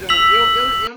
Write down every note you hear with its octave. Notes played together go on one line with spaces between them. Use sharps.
E6 B6 F7 F#7